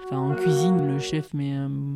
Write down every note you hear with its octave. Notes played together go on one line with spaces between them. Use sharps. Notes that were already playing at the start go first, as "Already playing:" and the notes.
Already playing: F#4
F#3 A#3 F#4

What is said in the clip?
Enfin, en cuisine, le chef met un